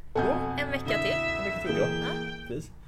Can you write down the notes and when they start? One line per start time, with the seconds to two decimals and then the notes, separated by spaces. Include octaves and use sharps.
0.16 F2 B2 A4 F#5 G#5 G6
0.86 D3 E4 E5
1.67 E3 A#3 G#4 G5